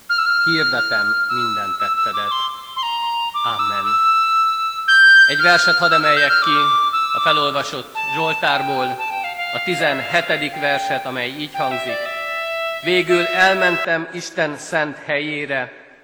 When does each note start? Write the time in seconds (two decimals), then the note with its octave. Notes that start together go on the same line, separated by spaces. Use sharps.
0.10 F6
0.18 E6
0.26 F6
0.77 F6
1.29 E6
1.79 E6
1.97 E6
2.14 D6
2.31 C6
2.76 C6
2.83 A#5
3.34 D6
3.59 E6
3.85 E6
4.88 G6
5.39 F6
5.82 F6
5.90 E6
6.03 E6
6.17 G6
6.29 F6
6.42 D6
6.93 E6
7.18 D6
7.95 A5
8.47 G5
8.98 A5
9.10 G5
9.24 F5
9.37 F5
9.80 D5
9.90 E5
10.01 F5
10.52 G5
11.54 G5
11.71 E5
11.89 D5
12.06 E5
13.09 E5
13.60 E5